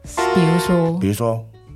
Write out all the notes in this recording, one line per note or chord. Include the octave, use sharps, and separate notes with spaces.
F4 F#4 A#4 E5 A5 C6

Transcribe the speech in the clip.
比如说，比如说，